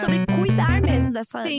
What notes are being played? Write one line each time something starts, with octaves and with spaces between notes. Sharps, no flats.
B2 F#3
B2 G3
B2 A3
E2 B3
D4
B2 C4